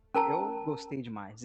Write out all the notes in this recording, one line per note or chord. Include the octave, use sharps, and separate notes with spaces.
C#4 A#4 A5 A#5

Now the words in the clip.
Eu gostei demais.